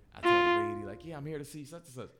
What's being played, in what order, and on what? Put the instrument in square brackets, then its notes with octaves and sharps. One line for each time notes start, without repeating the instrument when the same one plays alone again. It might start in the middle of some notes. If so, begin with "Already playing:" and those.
[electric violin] F4